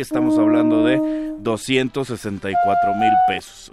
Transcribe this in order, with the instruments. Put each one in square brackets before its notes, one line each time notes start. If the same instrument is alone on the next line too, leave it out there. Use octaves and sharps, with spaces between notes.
[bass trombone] D#4
[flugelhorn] F5
F#5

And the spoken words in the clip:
estamos hablando de 264 mil pesos.